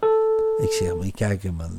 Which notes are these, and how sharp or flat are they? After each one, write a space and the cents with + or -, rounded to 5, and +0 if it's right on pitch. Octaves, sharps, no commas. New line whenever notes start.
A4 +0